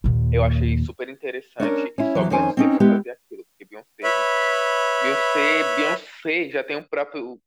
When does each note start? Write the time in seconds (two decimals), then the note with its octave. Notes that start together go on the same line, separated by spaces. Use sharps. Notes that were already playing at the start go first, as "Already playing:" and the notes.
0.04 D#2 A#2
1.60 C#4 D4 E4 A#4
1.98 C#4 E4
2.15 F2 E3 F#3
2.30 F2 D#3 C#4 C5 G#5
2.57 C4 C#4 D#4
2.80 G#3 B3 E4 G4
4.04 B4 C#5 E5 B5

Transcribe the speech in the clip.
eu achei super interessante e só Beyoncé pra fazer aquilo. Porque Beyoncé, gente. Beyoncé, Beyoncé já tem um próprio.